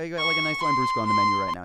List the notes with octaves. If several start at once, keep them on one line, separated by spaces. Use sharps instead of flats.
C#6
C6
C6